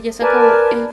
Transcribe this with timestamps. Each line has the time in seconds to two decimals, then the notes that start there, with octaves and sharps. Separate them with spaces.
0.22 A#4 B4 D5 G#5 A5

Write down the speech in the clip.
ya se acabó el